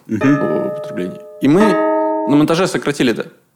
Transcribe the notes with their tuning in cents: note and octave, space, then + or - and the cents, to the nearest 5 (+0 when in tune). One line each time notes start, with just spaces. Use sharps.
A4 -45 D#5 -40
D#4 +25 G#4 +0 A#5 -40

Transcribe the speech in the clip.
в употреблении. И мы на монтаже сократили это.